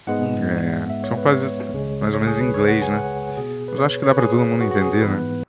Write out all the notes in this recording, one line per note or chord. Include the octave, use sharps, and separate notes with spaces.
G#2 G#3 B3 F#5
E5
C#5
B4
C#5
C#2 C#3 G#3
C#5
G#4
B4
C#5
F#5
G#5
F#5
B2 B3 G#4
B4
C#5
C#5
B4
G#4
F#4
F#4
G#4
G#2 E3 B3 B4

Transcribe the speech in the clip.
Hum. É, são frases mais ou menos em inglês, né? Mas eu acho que dá pra todo mundo entender, né?